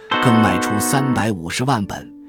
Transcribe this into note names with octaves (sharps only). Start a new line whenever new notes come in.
B3 D#4 F#4 A4 C5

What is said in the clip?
更卖出三百五十万本。